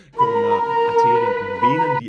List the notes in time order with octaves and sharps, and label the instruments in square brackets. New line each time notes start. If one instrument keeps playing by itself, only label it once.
[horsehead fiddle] A#4 [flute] B5
[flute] A#5
A#5
A#5
[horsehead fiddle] B4
[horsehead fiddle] B4 [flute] B5
[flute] A#5